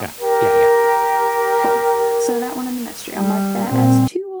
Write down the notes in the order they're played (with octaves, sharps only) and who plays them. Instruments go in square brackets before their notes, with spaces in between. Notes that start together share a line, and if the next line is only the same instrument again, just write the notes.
[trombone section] G4 A#4
[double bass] G3
A#2 C4